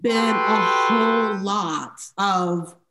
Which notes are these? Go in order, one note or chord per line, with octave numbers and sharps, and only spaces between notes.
F#4 G4 A4 B4 G5 C6